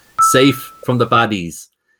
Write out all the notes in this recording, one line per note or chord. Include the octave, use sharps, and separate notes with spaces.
E6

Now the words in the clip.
safe from the baddies